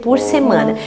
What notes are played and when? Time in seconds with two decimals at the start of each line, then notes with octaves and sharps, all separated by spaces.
0.10 G#2
0.43 A3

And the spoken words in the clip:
por semana.